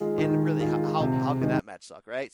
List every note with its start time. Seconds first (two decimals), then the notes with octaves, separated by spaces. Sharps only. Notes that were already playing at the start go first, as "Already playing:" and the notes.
Already playing: D#3 G#3 F4 G#4
0.18 D#3
0.59 G#3 F4 G#4
1.00 C3
1.41 D#3 G#3 D#4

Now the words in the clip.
and really, how how, can that match suck, right?